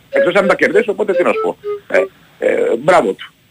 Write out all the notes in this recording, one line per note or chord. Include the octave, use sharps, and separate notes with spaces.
C#5
C5
B4
C5
A4
G#4
G4